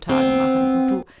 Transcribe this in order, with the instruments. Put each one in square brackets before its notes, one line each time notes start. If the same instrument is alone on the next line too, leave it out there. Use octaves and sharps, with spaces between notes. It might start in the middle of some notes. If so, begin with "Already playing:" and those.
[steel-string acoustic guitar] B3 C4